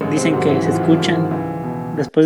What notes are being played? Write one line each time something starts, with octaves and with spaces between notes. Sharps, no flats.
A1 G#3
C3 C4
G#2 D#3 F#3 F#4
E3 E4
A1 F#4
F4
E4
F3 F4
G#2 D#3
C#2 E3 E4
B2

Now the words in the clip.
dicen que se escuchan después